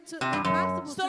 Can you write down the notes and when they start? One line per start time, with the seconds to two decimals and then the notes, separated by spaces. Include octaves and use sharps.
0.21 C3
0.33 G2
0.44 F#2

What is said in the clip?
to impossible son